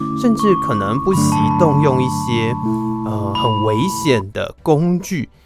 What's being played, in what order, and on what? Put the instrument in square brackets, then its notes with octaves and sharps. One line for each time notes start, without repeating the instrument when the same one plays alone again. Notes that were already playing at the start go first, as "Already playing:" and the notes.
Already playing: [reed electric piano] D3 A3 C#4 E4 [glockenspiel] D6
[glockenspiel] C#6
[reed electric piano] G2 D3 F#3 A3 D4 [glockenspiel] B5
[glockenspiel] A5
B5
[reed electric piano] B2 A3 E4
[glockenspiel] B5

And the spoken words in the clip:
甚至可能不惜动用一些呃很危险的工具。